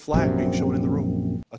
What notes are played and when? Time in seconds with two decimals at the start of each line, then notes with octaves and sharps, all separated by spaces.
0.14 A#1 F#2 C3